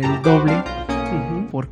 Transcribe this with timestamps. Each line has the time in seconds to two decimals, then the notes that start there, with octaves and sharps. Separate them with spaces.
0.02 F#2 A2 G4 A5 A#5
0.24 F#4 B4 C5 D6
0.46 G3 C4 D4 F5
0.66 B1 F4 G6 A#6
0.88 B1 A#3 C#4 D#6 C#7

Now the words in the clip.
el doble por